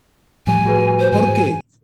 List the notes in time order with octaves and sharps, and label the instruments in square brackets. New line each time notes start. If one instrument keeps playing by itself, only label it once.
[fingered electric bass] A2 F3 G3 [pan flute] G#5
[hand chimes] F#4 G#4 B4
[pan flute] C5
[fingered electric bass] G#2 E3 [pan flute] G#5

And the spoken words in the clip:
¿Por qué?